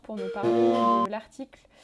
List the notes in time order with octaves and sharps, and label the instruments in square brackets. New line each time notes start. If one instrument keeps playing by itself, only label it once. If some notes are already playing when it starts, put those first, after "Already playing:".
[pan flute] A#4
[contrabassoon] A#2 [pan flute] F4
[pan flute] C6